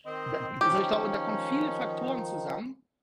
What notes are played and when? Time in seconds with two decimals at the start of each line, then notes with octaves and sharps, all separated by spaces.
0.06 D#3 C4 D#5
0.61 D#3 F3 C#4 D#4 G4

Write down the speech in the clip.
da, also ich glaube, und da kommen viele Faktoren zusammen,